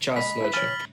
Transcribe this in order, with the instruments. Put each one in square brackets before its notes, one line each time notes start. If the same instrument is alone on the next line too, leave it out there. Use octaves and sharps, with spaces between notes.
[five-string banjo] G#3 D#5 [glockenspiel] B5 [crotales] B6
[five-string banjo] E4 A4 B4
[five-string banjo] E3 C#5 [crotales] F6 F#7 [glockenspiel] A6